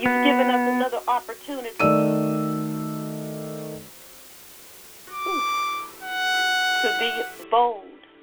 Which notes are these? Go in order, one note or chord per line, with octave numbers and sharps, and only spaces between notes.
B3
D#3 A3 D5 E6 D#7
D6
F#5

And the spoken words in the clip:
you've given us another opportunity whew, to be bold,